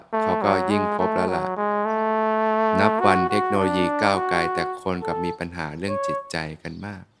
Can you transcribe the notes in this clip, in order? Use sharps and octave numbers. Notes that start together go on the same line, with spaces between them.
A3
F#3
G#3
A3
F#3
G#3
A3
F#4
F#4
D4
F#4
A4
C#5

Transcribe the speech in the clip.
เขาก็ยิ่งพบแล้วล่ะนับวันเทคโนโลยีก้าวไกลแต่คนกับมีปัญหาเรื่องจิตใจกันมาก